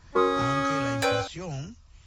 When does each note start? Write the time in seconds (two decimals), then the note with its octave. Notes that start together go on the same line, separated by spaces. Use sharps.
0.15 C#4 F#4 A#4 C6 D#6
1.02 C4 B4 D5 G5